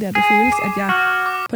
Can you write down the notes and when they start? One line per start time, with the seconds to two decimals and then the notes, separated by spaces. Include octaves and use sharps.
0.15 G#4 G#6
0.52 D6
0.89 F#4 F6
1.26 D6